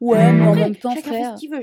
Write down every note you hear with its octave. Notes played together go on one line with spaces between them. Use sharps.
E3 G3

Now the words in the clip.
Ouais, mais en même temps, chacun fait ce frère qu'il veut.